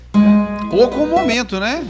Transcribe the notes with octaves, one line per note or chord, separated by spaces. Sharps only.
G#3
B3
B4
E5